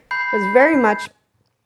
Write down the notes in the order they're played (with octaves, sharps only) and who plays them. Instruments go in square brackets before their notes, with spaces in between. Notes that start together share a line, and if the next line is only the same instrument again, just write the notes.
[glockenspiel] B5 G6 C7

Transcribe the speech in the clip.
was very much